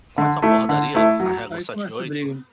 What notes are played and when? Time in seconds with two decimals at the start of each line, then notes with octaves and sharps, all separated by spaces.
0.18 D3
0.42 A3 E4
0.69 D3
0.95 A3 E4
1.20 F#3